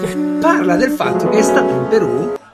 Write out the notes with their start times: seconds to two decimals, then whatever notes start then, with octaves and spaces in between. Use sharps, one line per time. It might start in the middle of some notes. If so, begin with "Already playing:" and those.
Already playing: F#3
0.14 D4
1.03 F3 G#3 G#4
1.08 F#4
1.14 F#3 A3
1.26 G#3 B3
1.37 A3 C#4
1.48 A3 C#4
1.93 G#4